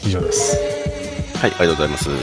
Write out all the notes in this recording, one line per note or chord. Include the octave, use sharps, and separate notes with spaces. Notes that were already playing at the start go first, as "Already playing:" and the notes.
A4
G#4
A#4
F5
D5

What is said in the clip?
以上です。はい、ありがとうございます。